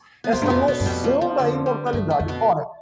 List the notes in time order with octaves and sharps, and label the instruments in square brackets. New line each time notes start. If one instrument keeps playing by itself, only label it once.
[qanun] B3
[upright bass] E2 [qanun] C3 C4
[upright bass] G2
[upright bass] F2 [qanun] B2 A3 B3
[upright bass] F2 [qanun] B2 B3
[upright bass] G2
[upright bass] F2 [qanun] G3
[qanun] F3
F3
D3
G3
G3
[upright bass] G2 [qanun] A3
[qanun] A3
[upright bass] F2
[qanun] B2 B3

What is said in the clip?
esta noção da imortalidade. Ora,